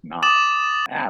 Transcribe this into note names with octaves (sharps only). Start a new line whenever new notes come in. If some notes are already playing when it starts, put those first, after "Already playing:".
D6 D#6 A6 E7 F#7